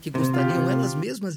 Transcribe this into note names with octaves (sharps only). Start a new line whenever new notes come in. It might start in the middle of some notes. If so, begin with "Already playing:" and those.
C3
F4
G4
C3